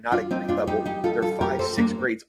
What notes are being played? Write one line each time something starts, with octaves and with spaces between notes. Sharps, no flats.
D4 F4
C4 D#4
D4 F4
D#4 G4
D#4 G4
F4 A4
F4 A4
G4 A#4
A4 C5
A#3 D4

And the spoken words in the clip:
not at grade level." they're five, six grades